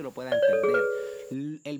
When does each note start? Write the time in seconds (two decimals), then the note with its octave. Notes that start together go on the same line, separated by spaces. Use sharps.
0.32 D5
0.42 C#5
0.53 A4
0.64 G#4
0.74 B4